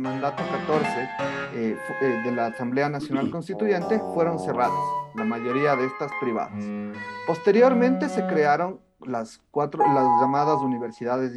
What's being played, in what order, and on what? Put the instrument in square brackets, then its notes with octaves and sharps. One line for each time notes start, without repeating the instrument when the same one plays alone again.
[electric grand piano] C3 D#5 G#5
E2 F3 G3 E5 G5 C#6
A2 E3 G#3 A#3 B3
F5 G5 A5 G#6 C7 E7
A#1 C#3 G#4 C#5
[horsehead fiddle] C5 G#5
[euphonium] G#2
[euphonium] F#2 [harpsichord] G3
[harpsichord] D3 [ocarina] B5
[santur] G#4
D5
C6
C6
[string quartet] G#2
B4
F#3
F#3
[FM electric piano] G#5 B5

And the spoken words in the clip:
mandato 14 eh, eh, de la Asamblea Nacional Constituyente fueron cerradas, la mayoría de estas privadas. Posteriormente se crearon las, cuatro, las llamadas universidades